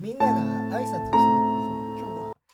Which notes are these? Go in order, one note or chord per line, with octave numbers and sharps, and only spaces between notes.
A2 A3 C4 A5
A2 A3 C4 A#5